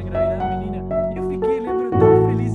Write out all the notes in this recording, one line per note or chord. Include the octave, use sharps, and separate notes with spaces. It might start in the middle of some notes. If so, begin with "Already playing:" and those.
Already playing: F#1 F#2
E5
F#5
E5
F#4
A4
F#4
A1 A2 E3 F#4
A4
F#4